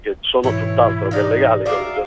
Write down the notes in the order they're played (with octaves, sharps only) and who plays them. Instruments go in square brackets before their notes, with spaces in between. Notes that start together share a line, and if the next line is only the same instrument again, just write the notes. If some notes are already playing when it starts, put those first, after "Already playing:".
[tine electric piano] G#2 B2 E3 [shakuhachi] E4 [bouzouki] C#5
[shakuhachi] D#4 [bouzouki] D5 F5
[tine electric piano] F#4 [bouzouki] G#4 A#4 E5 [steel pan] D5 [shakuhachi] F5